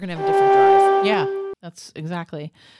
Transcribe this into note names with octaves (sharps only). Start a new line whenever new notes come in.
G4